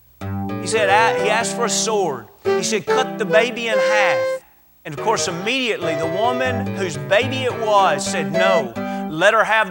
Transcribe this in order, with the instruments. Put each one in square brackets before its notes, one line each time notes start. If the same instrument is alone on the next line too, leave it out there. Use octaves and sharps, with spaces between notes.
[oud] G2
A2
[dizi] A4
[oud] B2 [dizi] B4
[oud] B2
C3
E3 G3
E3 G3
[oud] F#3 A3 [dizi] G4
[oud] E3 G3 [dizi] A4
[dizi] B4
C5
[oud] D#3 F#3
D#3
C3 E3
[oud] B2 D#3 [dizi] E5
[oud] C3
B2
G2
A2
B2
A2
C3 E3
E3 G3
G3 B3
[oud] F#3 A3 [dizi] E5
[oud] G3 B3